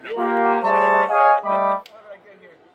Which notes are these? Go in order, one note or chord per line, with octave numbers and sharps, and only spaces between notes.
A#3 F4 G4
G3 A3 G#4 C5 A5 C#6
G#4 C#5 D#5 F5 G#5
G3 A3 G4 D#5 B5 D6